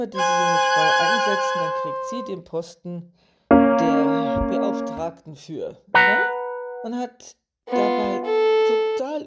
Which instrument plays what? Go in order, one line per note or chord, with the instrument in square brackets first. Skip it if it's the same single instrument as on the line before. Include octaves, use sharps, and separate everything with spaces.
[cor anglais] C5 [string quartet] G#5 F#6 G#6
[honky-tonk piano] A#3 C#4
[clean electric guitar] B4 F#5 A#5
[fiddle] B3 F4
A4